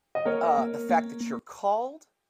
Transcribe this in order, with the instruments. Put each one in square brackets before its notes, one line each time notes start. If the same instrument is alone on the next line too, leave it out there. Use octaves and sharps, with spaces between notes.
[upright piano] D#5
[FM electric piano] A#3 [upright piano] A#4 C#5
[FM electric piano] A#3
A#3
A#3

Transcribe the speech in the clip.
uh, the fact that you're called